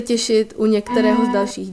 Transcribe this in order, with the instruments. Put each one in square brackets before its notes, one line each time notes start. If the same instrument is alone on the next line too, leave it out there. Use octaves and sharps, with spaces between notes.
[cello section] B3 [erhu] B5